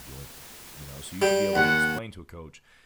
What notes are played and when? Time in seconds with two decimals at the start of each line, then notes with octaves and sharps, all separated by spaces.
1.22 G3 G4
1.55 D#2 F#5